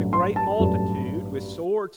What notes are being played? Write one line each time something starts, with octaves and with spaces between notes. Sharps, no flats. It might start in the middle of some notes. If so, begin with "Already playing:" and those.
Already playing: A1 G2 F#3 A3 D4
C6
A5
A1 G2 F#3 A3 D4